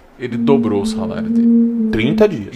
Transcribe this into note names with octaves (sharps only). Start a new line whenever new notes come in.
A#3
A3
A#3
A3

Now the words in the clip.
ele dobrou o salário dele. 30 dias.